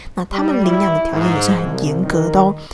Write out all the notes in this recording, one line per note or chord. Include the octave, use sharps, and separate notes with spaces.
G3
E4
G#2
C2
D#3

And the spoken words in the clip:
那他们领养的条件也是很严格的哦。